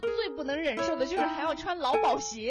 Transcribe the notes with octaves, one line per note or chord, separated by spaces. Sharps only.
G#4 A#4
E4 C#5
D#4 E4 A#4 G5
A4 G#5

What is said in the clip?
最不能忍受的就是还要穿劳保鞋。